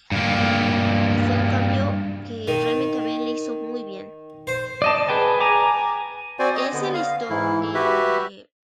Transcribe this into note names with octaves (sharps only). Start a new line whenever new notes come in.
G2 A#3
D#3
C5
D5 D#5 A5
G#4 B4 G5 A5
G#5 A#5 D6
C4 F#4 C5 D5 G#5
D#5
D3 B3
F5
G#2 E3 E4
F#4 G4 B4 E5